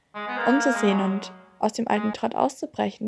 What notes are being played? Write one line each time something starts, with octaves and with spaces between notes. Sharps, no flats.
G#3
B3
A#3
A#3
G#3
F#3
G#3